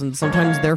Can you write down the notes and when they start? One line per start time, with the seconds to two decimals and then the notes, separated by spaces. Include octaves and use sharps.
0.22 G#2 F3 A#3 C#5
0.34 C#5
0.44 F5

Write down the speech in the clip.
and sometimes they're